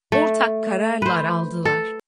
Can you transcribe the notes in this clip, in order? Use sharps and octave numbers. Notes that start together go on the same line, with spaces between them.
A3
B4 C5
A4